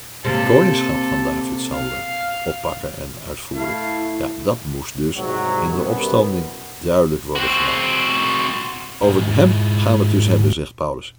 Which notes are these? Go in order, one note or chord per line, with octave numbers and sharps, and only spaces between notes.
C3 A#3 A4
F5
A3 E4 F5
C2 G#2 F#3
C2 F#2 B3
C4 F#4
G#2 E4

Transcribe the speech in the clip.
het koningschap van David zal eh, oppakken en uitvoeren, ja, dat moest dus in de opstanding duidelijk worden gemaakt. Over hem gaan we het dus hebben, zegt Paulus.